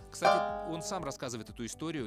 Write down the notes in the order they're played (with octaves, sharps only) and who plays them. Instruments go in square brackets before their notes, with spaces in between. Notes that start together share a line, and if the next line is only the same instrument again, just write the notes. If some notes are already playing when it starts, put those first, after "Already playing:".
[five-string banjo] G#3 D5 F5 G5